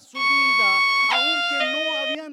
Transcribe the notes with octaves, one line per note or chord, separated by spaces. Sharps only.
C#6
F5
D#5